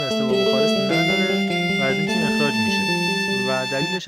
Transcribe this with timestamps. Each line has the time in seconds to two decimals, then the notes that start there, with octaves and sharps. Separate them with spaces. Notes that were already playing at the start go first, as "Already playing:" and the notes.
Already playing: E5
0.10 A3
0.30 G3 E5
0.46 A3
0.60 A3
0.76 G3
0.90 E3 F5
1.10 G3
1.29 G3
1.49 F3 F5
1.69 G3
1.90 G3
2.08 A3 A5
2.22 G3
2.29 A3
2.49 A3
2.68 G3
2.89 F3
3.08 G3
3.28 G3
3.81 F3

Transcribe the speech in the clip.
استوا بخارست نداره و از این تیم اخراج میشه. و دلیلش